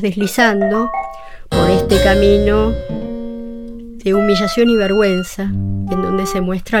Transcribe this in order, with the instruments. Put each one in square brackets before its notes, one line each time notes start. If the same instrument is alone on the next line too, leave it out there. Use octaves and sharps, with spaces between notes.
[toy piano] C5
E5
E5
C#6
G5
[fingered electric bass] G1 F2 A#3 [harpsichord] D#3 F#3
[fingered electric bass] D1 A#1 F3 [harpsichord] F#4 C5 C#5
[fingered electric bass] D#3 A3
A#3
[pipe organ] E5
F6
G2
G4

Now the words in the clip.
deslizando por este camino de humillación y vergüenza, en donde se muestra